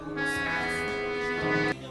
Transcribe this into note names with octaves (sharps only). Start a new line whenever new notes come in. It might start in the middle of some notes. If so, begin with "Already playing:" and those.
Already playing: G#1 G#2 D#3
C#4
B3
A#1 G#2 D#3 G#3